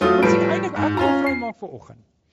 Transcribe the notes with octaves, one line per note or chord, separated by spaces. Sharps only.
F#3 A3 F4 D#6
A2 F3 G3 B4 D7
G#2
C#4 F4 A#5
C7